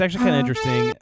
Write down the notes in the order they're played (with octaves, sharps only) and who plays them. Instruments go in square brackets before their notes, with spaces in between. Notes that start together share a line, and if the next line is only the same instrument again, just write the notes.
[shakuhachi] B3
[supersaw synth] A4